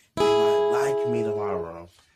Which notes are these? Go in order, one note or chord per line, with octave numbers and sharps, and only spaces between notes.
E4 G#4